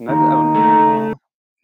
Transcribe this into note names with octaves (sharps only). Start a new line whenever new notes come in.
D#2 D#4
A3